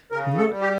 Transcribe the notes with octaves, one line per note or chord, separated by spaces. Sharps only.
C#3 A#4
A4
G3
G4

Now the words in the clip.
nur